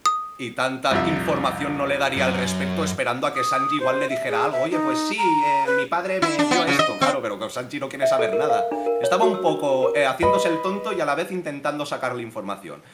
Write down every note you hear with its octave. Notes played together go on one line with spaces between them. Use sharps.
D#6
C2 F2 E5
F#2
D#6
C5
E5
G#4
E5
D#4
A#5
B4
E4
D4
B3
C#3
D#5
C4
E5
A4
A#4
F5
D4
A#4
C#5
F#4
E6
D4
A#4
B4 D#5 B5